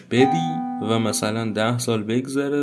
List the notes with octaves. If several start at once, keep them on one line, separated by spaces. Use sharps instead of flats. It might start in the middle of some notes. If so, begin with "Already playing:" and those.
B3 G5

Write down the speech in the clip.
بدی و مثلا ده سال بگذره